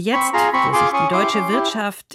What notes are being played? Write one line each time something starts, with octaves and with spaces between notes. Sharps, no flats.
C4 B5 C#6
F4 G#4 A#5 C6
C4 B5 C#6
F4 G#4 C6 D6
C#4 C#6 D#6
E4 G4 C6 D6
C#4
E4 G4